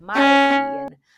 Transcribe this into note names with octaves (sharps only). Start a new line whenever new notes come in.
C#4